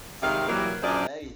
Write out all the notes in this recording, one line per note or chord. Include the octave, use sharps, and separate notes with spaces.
C3 D#3 G3 G#3 F5
E3 F#3 G3 A#3
F#2 A#2 D4 G#4 C5 D5